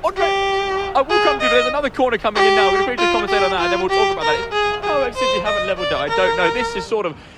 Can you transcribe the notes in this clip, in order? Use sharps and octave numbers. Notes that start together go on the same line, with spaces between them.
G4
G#4
D#5
G4
F4
G4
F4
G4
A#4
G#4
G#4
C5
D#5
D5
A#4